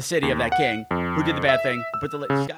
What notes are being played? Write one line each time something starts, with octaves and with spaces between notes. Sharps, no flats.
D#2
F#5
F2
E5
E6
C#3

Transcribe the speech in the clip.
city of that king who did the bad thing to put the he's got,